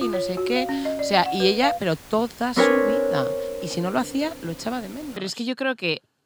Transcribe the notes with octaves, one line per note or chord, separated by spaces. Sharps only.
F4
C#5
F#4
F5
C#4
D#5
D5
F#5
B4
F5
C4 D4 A#4 B4 C#5 G#5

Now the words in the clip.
y no sé qué. O sea, y ella, pero toda su vida. Y si no lo hacía, lo echaba de menos. Pero es que yo creo que